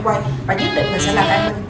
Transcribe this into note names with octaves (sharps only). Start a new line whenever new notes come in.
G#4
D3
D#4 E5